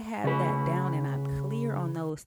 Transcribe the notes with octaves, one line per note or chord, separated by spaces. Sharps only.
C#3 B4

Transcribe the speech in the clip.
have that down and I'm clear on those